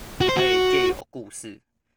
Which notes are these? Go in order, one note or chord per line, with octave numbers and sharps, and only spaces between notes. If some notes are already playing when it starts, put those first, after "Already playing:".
F#4
C5
F#4